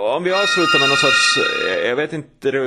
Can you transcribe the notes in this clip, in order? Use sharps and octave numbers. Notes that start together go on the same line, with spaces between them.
D#6 F6 A#6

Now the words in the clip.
om vi avslutar med någon sorts, jag vet inte,